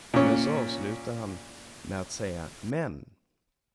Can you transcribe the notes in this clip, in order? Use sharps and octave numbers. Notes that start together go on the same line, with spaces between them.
A#2 C#4